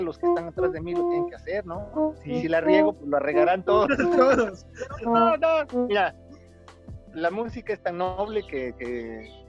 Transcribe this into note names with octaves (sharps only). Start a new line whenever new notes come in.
F4
F#4
F4
D#4
B3
D#4
F4
F#4
F4
A#3
B3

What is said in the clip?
los que están atrás de mí lo tienen que hacer, ¿no? Y si la riego, pues lo regarán todos. Todos. no, no, mira, la música es tan noble que, que